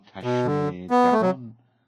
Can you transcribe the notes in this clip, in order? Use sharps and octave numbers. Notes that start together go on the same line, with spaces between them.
B2
D3
B3
A3
F#3